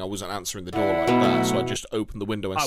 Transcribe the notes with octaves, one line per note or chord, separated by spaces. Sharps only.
D3 E4 F#5
B2 B3 D#4 B4
F#3 A3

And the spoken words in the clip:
I wasn't answering the door like that, so I just opened the window and I